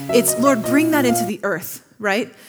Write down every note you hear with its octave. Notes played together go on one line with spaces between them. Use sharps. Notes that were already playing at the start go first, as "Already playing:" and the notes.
Already playing: C#3
F#3 E5
D#5
B2
E5
A#2 D#5
A#2
F5